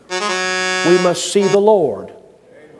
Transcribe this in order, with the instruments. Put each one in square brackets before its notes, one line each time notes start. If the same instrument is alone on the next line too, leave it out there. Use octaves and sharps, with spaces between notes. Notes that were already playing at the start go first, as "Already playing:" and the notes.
[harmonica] F#3
G#3
F#3
F#3